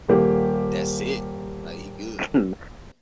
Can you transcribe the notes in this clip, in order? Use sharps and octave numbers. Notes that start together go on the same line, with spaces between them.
D#1 A#3 G4